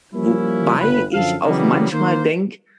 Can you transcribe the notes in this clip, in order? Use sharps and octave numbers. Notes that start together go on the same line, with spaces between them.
F3 G3 A#3 C#4 E4
G1 B4
F#2 D3 F3 A4 F5
C#3 E3 F#3 G3 A#3 B3
D#3 A#3 C5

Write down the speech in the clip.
Wobei mhm. ich auch manchmal denke,